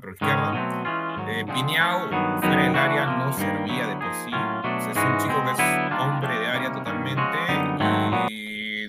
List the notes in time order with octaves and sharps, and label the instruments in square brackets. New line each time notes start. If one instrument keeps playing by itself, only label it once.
[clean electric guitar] G#2 D#3 G#3 C#4
B2 F#3 A3 C4
E3 G#3 C#4 F4
G#2 D#3 F#3
D3 F3 G#3 C4
E3 A3 C#4
G2 D#3 F#3 B3
F#2 D#3 F#3 B3 D#4
E3 A3 D4 F#4
C3 F3 A#3
G2 D#3 G3 A#3
D3 F#3 B3 E4 G4
F3 A#3 D#4 G#4
A2 F#3 A#3 C#4 F4
B2 F#3 A3 D4
G#2 E3 G#3 C#4 F#4
B2 G#3 C4
D3 F#3 B3 E4
D#3 G3 A#3 D4 F4
F3 A3 D4 G4
C3 D#3 G3 A#3 C#4
G2 D#3 G3 A#3 C#4
F3 G#3 C#4 F#4
F#2 D3 G3 B3 D#4
G#2 D#3 F#3 A3 C4
A#2 F#3 B3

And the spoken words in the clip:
por la izquierda. Eh, Piñao, fuera del área, no servía de por sí. Es un chico que es hombre de área totalmente y